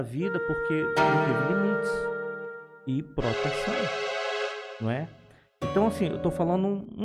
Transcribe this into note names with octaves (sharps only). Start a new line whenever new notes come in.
A#4
D#3 G3 A3
G#4 C5 C#5 E5 F#5
E2 D3 C#5